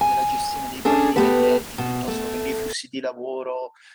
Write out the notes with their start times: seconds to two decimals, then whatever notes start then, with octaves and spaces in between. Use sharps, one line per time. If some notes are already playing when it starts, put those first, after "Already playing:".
0.01 G#5
0.85 C#4 D4 G#4 A4
1.16 A3 B3 G4 B4
1.78 B2
2.08 A3